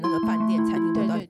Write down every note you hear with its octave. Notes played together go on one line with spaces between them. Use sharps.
E4 C6
A3
A3
E4
E4
A3